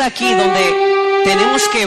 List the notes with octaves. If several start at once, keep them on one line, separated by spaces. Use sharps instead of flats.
F#4
G4
G4
G4
G#4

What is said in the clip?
aquí donde tenemos que